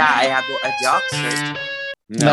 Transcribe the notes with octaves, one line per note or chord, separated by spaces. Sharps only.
B3 C4
C5
G#5
C5
D3
C#5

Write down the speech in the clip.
a, é a do, é de Oxford? Não,